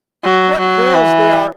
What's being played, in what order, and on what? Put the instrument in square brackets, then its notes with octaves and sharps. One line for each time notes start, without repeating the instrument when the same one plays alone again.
[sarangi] F#3
F#3
E3